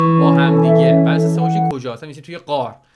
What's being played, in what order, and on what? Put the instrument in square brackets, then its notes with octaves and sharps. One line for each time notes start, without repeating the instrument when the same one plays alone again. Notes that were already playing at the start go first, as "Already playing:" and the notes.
Already playing: [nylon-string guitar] E3 [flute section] C#6
[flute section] C#4
A4
E5
C#4
A4
F#5